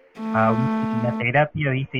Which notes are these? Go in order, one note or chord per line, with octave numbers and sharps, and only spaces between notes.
A3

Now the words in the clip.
a una terapia, ¿viste?